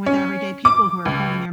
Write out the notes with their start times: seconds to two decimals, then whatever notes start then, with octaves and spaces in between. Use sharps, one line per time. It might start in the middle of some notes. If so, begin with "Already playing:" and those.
0.06 C#4
0.65 D6
1.05 C#2